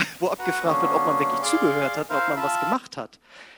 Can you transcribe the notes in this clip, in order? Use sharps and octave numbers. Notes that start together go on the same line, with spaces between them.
F#4 B4 F#5 A#5
D3 F#3 A#3 B3 C#4
G#4 D5 F5 C6 D6
E4 A#4 C5 F5
F4 E5 A5 B5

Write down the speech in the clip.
wo abgefragt wird, ob man wirklich zugehört hat und ob man was gemacht hat.